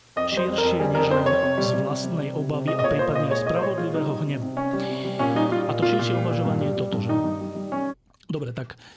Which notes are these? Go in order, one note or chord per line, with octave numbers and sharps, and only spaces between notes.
F2 D#5
G3
C5
F2
A#4
F2
G3 G#4
F2 A#4
F2 C5
F2 C#5
C3
G3
G3
C3
G3
C3
C3
C3
G#3 D#5
D#5
A#2 C#5
A#2 C5
A#2 D#5
G#3 C#5
A#2 D#5
C5
A#2 C#5
G#3 F4
G3 D#4
G3
C3
C3
C3 C#4
G3
C3
G3
A#2 C#4
G3 D#4
G3 F4
A#2
A#2 F4
A#2
G3
A#2
G2
G3
G3
G2
D#3 D#4
G2
G3
G3
G3 C#4